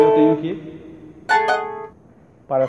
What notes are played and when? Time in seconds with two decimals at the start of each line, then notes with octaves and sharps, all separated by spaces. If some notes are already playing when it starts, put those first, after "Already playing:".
Already playing: A3 E4 A4
1.29 A3 D#4 G#4 F#5 A5
1.48 D#5 F#5